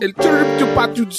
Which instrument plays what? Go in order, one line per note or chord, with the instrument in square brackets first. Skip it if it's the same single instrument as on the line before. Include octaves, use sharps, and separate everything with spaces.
[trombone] D3 [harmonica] G3 A#3 [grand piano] G4 C#5 G5